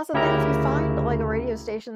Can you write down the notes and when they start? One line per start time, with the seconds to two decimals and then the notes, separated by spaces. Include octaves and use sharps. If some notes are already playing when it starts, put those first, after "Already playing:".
0.14 D2 C#3 E4 G4 A#4 A#5